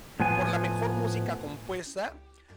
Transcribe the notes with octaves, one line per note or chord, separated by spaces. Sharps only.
A2 F3 B3 G#5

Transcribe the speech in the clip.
Por la mejor música compuesta